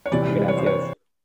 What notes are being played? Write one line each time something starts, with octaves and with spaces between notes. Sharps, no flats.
C#5
C3 E3 D5
C#5
C5
C#5